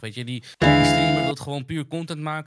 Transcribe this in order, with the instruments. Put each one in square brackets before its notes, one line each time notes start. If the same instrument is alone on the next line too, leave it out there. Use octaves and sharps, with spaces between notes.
[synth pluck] D#2 D3 D4 [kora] E3 [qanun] G#3 E4 [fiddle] F5